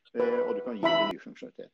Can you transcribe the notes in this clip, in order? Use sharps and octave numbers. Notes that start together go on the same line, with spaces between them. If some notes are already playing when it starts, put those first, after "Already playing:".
B4
E4 E5 B5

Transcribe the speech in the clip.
eh, og du kan gi dem ny funksjonalitet.